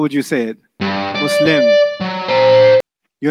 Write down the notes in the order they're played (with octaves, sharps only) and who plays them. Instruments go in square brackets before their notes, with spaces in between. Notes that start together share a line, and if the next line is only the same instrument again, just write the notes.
[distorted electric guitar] G2
D5
D5
F#3
C5 A#5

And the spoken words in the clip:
would you say it? Muslim. You